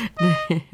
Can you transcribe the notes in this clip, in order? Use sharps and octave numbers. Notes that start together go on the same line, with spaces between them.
D#5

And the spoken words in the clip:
네.